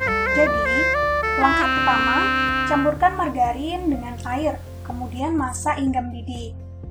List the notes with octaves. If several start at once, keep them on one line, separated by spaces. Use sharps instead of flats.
C5
A4
C5
D5
C5
D5
A4
E4
C4